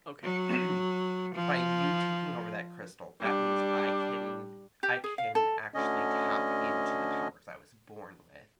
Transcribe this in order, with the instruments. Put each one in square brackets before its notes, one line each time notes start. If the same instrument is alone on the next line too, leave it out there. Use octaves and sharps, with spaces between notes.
[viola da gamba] F#3
F3
[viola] G3 D4
[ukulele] G4
G#4
F5
A4
[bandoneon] D2 D3 C#4 D#5